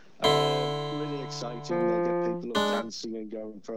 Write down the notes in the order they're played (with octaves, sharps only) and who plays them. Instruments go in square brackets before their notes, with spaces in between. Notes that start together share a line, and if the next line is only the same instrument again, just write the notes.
[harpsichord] D3 E4 C6
[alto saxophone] F3
[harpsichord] G#3 D4